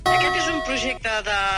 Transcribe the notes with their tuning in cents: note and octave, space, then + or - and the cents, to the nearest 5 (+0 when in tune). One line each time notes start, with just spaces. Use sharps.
F#4 -30 E5 -45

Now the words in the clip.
Aquest és un projecte de,